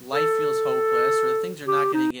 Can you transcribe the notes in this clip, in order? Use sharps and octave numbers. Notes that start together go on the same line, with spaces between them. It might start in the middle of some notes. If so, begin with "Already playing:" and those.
A4
G4
D#4